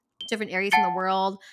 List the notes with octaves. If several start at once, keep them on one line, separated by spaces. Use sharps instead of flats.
G7
F#5 A5 A6 C#7 G7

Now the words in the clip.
different areas in the world.